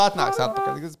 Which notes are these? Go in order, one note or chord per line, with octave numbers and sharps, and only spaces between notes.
F#4
G4
A#4
A3
G4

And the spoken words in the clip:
atnāks atpakaļ, es